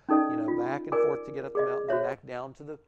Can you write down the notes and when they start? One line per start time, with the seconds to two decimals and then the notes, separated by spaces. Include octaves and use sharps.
0.09 C#4 D#4 A4 D5 D#5
0.48 F4
0.92 A#4 D5 G#5 D6
1.55 G#4 D5 D#5
1.88 F#4 C5 C#5 E5